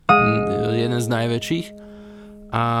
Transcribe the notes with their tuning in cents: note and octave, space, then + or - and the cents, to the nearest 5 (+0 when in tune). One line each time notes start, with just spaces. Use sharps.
G#3 +0 F#5 -45 D#6 +0